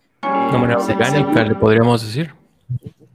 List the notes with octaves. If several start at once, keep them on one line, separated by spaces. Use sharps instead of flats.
G3 A#3 C#4 C#5 G#5 C#6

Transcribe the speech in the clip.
de una manera orgánica, le podríamos decir